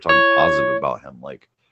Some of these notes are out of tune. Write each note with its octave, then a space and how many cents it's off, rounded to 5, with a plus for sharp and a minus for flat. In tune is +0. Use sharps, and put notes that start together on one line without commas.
E4 +35 C#5 +0